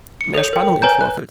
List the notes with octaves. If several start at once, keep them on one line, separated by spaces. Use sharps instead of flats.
C#7
A4 C#5
A#4 G5
B4 C#5 G#5 A#5 G6
F#6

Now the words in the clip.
mehr Spannung im Vorfeld.